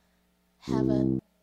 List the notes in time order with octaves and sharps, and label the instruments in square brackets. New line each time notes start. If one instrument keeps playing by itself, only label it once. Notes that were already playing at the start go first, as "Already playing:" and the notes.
[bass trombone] C2